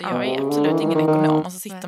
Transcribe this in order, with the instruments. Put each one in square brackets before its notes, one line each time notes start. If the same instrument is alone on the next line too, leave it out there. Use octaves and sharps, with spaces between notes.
[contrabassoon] B2
C3
C#3
D3
D#3
E3
D#3
E3
D#3
D#3